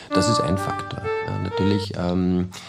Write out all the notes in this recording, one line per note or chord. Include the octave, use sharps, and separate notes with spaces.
D4
G4
A4
A#4